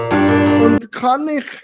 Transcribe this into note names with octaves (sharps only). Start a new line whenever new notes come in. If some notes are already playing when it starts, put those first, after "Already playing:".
Already playing: A#2
G2 D4 F4
A#2
A#2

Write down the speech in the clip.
Und kann ich